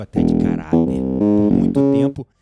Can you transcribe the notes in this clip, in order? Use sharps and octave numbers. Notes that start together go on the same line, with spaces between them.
E1
E2
C2
G#2
F#1
C#3